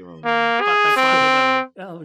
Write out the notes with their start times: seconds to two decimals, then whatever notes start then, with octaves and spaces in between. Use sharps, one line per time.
0.25 A#3
0.61 G#4
0.96 C4